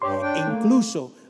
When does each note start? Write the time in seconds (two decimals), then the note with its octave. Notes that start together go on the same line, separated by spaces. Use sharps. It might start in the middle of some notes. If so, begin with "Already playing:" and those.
0.02 G2 G4 C#5 C6
0.22 D4 G5
0.47 A3 A#3